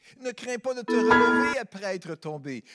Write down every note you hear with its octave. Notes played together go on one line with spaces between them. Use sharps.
B3 E4 A4
B5 F6 G#6